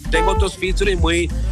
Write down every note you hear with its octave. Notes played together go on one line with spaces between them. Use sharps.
A4